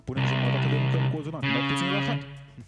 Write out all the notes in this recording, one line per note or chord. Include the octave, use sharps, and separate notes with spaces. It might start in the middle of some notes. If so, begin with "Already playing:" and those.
C2
C#3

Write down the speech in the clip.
Punem jumătate de nucă în cozonac. Mai puțin rahat.